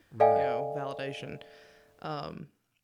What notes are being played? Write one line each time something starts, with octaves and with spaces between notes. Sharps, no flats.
A4 D5 D#5 F5 G5 G#5